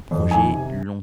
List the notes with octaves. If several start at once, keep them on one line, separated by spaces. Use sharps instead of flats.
F2
D#3 G#5
C3